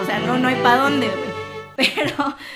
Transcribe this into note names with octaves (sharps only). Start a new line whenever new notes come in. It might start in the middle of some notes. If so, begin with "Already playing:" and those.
Already playing: F#4 A4
F#2 C#3 E3
A2 E3 G4 B4
A2 E3 A4 C#5
G2 D3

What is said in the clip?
O sea, no, no hay para dónde, güey. Pero,